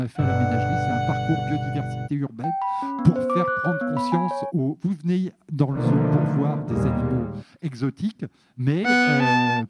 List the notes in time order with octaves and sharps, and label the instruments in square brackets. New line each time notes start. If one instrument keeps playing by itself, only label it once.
[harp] G1 B2 E6 [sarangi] F#5
[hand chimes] G5
B5
C#4
B3
C5
D6
F#6
C#5
B3
B5
G#5
C#5
[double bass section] B2 D3 D#3 F3 A3 A#3
D#2 A#2 G3 G#3 A#3
[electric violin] B3 F#5
A5